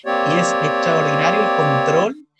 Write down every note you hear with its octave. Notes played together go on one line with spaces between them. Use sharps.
A#3 C4 G4 C#5 D5